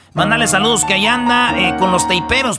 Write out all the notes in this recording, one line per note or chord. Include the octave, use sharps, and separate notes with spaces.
D#2 D#3 A#3 D#4 D#5
F5
F#5
A5
A#5
A#5
D#2 D#3 A#3 C#4 A#5
F#5
A#5
A#5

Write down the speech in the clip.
mandarle saludos que allá anda eh, con los taiperos,